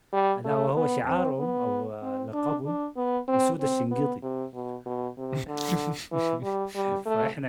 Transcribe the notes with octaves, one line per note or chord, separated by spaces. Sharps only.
G3
A3
B3
C4
B3
C4
D4
D4
B3
C4
C4
B3
C3
B2
B2
C3
D3
E3
G3
G3
A3